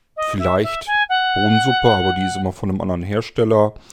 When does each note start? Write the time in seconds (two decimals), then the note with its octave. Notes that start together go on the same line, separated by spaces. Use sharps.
0.17 D#5
0.39 E5
0.63 E5
0.87 G#5
1.09 F#5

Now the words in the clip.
vielleicht Bohnensuppe, aber die ist immer von einem anderen Hersteller.